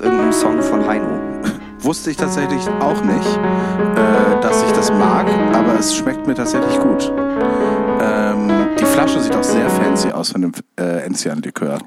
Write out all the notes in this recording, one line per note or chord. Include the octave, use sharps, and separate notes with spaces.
F#4
D#4
E4
D#4
C#4
G#3
F#3
F#3
G#3
G#3
F#3
G#3
F#3
F#3
G#3
A3
B3
B3
A3
G#3
G#3
G#3
F#3
G#3
D#4
E4
D#4
D#4
C#4
B3
C#4
C#4
A3
B3
G#3
A3
B3
E4
D#4
D#4
C#4
C#4
B3
G#3
F#3
G#3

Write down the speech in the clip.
irgendeinem Song von Heino. Wusste ich tatsächlich auch nicht, äh, dass ich das mag, aber es schmeckt mir tatsächlich gut. Ähm, die Flasche sieht auch sehr fancy aus von dem äh, Enzian-Likör.